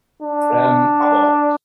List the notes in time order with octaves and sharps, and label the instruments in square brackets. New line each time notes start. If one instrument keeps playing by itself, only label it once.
[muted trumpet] D4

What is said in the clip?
Ähm, aber